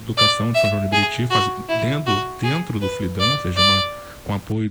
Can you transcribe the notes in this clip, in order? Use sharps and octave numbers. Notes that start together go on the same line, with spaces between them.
D5
E5
G#4
F#4
E4
F#4
G#4
B4
D5
D5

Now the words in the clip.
Educação de São João de Meriti, faz, dentro, dentro do FLIDAN, ou seja, uma, com apoio